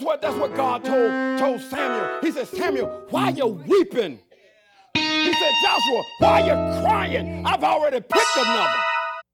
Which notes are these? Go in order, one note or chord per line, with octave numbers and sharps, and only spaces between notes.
F#2 A#2 F#3 G3 G#4
A2 E3
C4
E4 F#4 A4 B4 D#5 E5
F#4
G4
D#5
C3
D#4
A#5
F2 D#4 E5 A5
E5 A#5 B5 D#6 E6 F#6